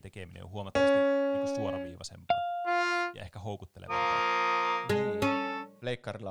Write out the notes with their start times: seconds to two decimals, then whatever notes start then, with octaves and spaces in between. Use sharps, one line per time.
0.75 C#4
2.30 F5
2.67 F4
3.90 F3 A#3 D#6
4.89 G#3
5.22 C#4 A4